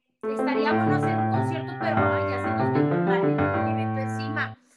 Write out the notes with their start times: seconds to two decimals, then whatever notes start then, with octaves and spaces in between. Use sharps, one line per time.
0.23 A3
0.39 C4
0.55 A3
0.71 A2
0.86 D3
1.03 A2
1.18 A2
1.34 C3
1.81 A2
1.97 G2
2.44 A2
2.59 C3
2.75 D3
2.91 F3
3.07 G3
3.23 D3
3.38 G2
3.54 A2